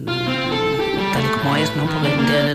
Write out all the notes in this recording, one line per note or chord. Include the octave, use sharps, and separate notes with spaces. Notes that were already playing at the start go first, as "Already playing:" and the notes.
F4
C4
A4
G4
G3
A3
A2
B4
D#3
D4
A#3
D5